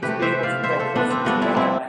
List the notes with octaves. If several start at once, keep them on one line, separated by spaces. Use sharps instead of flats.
C3 E3 A3 G4 B4
C5 E5
D5 F5
C5 E5
A4 C5
B3 D4
C4
G2 F3 A3 B3 D4
C4 E4
C4 E4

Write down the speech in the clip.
to be able to grow closer to God, my